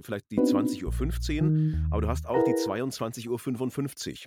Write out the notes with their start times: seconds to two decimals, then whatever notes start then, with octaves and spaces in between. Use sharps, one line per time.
0.38 B3 C4 D4 D#4 F#4 B4
0.87 A#1
1.41 D#3
1.74 D#2
2.34 E4 G#4 A#4 B4 F#5 A#5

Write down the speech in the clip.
vielleicht die 20.15 Uhr, aber du hast auch die 22.55